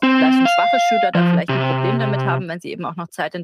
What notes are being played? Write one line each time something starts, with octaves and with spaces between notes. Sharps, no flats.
C4
F5
F3
C3